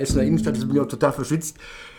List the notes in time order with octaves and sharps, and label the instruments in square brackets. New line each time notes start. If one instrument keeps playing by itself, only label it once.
[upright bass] G#2 A3